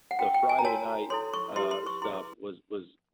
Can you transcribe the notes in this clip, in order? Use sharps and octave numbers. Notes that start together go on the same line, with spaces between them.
F#5
C#4 F#4 A#4 G5
G5
G#5
A#5
F#4 A#4 C#5 A5
E4 A4 C#5 C6
C#6
E4 G4 B4 C6
C6
C#6
E4 G#4 B4 C6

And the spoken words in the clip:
the Friday night uh, stuff was was